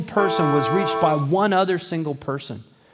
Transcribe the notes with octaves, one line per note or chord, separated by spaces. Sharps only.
E4 A4 G5 C#6